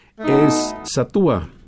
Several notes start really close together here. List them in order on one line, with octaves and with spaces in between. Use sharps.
A3 D#4 B2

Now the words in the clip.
Es Satúa